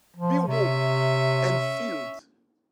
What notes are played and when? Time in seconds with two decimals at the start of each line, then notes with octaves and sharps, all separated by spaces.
0.17 F3
0.48 C3 C#4 E5